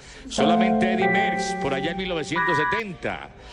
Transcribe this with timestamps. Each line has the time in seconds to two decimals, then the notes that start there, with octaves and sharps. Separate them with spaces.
0.38 A3 C5 F5 F#5
1.00 F#3 G4 G5 B6
2.36 B5 D6 F#6 G#6 A#6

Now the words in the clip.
Solamente Eddie Merckx por allá en 1970.